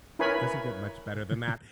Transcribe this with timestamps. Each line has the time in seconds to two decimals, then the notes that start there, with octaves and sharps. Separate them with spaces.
0.19 E4 A#4 B4 C#5 G#5 B5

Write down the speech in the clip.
Doesn't get much better than that.